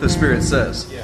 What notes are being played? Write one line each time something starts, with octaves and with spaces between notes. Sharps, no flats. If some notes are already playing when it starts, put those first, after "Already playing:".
A1 D#2 G#2 F3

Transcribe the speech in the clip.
the Spirit says.